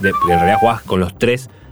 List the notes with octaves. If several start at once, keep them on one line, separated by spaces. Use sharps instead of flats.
G6
D6
C#6
G5